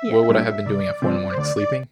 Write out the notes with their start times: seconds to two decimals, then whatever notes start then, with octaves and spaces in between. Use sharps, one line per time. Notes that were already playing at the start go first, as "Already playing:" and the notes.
Already playing: E5
0.30 A#2 G3 D4
0.65 C2 D5
1.02 C3 F3 C4
1.31 C5
1.38 D2 D5
1.57 D5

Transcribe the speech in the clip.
Yeah. What would I have been doing at four in the morning? Sleeping?